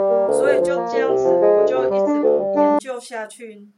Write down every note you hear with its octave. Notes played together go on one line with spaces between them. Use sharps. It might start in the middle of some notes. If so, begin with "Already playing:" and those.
Already playing: G3
A#3
D2
C3
F3
A#3
C2
C3
F3
G#3
D2
C3
G3
D4
D2
G3
D4